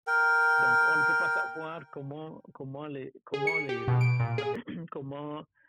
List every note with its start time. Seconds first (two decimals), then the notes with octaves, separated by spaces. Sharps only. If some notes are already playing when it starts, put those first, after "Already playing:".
0.07 A#4 G5
3.34 G#4
3.47 C#7
3.69 G4
3.88 B2
4.01 D7
4.20 A#2
4.38 G#4